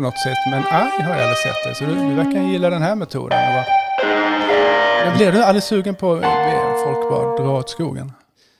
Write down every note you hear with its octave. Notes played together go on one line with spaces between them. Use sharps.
G5
G4
D#5
C#4
G5
G#4 C5
D5 F5
A#3 F#5 A5 C6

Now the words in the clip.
något sätt, men arg har jag aldrig sett dig. Så du, du verkar gilla den här metoden. Och va? Men blir du aldrig sugen på att be folk bara dra åt skogen?